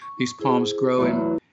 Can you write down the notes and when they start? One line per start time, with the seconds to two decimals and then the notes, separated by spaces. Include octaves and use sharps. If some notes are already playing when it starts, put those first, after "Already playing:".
0.01 C#6
0.39 E4 G#4 C5
0.98 E2 E3 F#3 A3 F4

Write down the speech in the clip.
These palms grow in